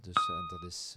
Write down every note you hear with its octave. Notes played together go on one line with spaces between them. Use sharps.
D#6